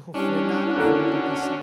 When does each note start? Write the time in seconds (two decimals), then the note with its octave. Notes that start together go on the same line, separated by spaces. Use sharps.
0.14 G3 C#4 D4 E4
0.76 D3 A#3 F#4 F#6